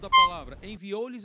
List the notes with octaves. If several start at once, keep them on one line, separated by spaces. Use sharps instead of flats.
C6